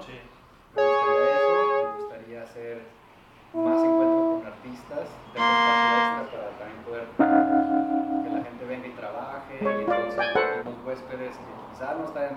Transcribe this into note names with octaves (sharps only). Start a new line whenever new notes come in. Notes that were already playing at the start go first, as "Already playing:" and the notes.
G#4 C#5
E4
A#3 C6
C#4 D#4 F5 F#5
G#3 C#5
F4 D5
D5 G5 G#5
A4 B4 C5 F#5